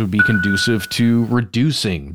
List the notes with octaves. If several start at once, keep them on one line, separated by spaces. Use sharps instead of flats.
F#6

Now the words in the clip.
would be conducive to reducing